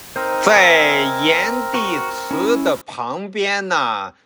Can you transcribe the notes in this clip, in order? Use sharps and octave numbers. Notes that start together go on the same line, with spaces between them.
C4 D#4 A#4 C5
D#5 E5 G#5
F#4 C#6
C#4 E4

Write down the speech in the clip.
在炎帝祠的旁边呢。